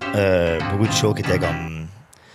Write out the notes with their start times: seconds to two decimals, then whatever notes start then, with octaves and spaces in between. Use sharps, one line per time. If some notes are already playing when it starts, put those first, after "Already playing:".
0.01 C#4 G4 C5 C#5 E5
0.47 E4
0.60 A#3 C4 D4 F#4 G#4 A4
0.84 B2 D#3 G3 C4 F4
1.23 B2 D#3 C#4 D4 B4 A5
1.42 B3 C#4 E4 F#4 G4 B4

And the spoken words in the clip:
euh, beaucoup de shows qui étaient comme